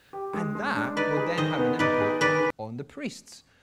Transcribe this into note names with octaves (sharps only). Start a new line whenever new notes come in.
G4
G#3
G#3
D4
D#4 B4 D5
G#4
D#3 C5 D#5
B3
D#4 B4 D5
G#4
D#3 B4 D5